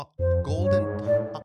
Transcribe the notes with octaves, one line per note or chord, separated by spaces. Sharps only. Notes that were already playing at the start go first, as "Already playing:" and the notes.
F2 C5
G2
C#5
G2
G#2
G#2
A2 D5